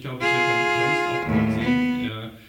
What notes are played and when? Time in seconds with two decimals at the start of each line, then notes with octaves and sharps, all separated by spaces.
0.21 F4 G#4
1.25 D#2 A2
1.62 B3